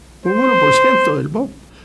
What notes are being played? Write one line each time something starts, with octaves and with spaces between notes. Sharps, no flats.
C5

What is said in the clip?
Un 1% del MOP.